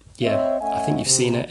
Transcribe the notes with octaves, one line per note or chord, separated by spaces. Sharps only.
C4 C#5 D#5 E5
A3 C#4 D#5 E5 F#5 G#5
C3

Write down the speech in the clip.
yeah, I think you've seen it.